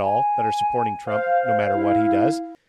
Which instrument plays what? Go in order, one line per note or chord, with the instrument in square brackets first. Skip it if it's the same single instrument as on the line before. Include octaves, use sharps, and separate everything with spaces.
[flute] G#5
[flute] C5 [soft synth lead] F5
[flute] E4